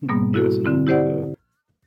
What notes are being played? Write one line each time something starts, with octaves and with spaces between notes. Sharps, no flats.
G#2 B2 G3 A#3 B3
E4 F#4 A4
D3 C4 E4
E4 G4 C5 D5 F#5